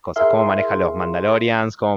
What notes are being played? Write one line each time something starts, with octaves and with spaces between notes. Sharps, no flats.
E4 G#4 A#4 E5 F5 C6